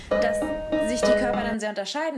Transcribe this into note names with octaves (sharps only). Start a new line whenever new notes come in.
G#3 B4 D#5
D#4
D#4
G#3 B4 D#5
G#3